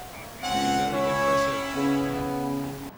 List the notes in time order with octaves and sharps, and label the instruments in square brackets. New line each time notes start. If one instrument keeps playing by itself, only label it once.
[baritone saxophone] C#2 [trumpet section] C4 C#4 F#5
[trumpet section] C#4 E4 [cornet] C#5
[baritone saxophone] C#3 [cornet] B3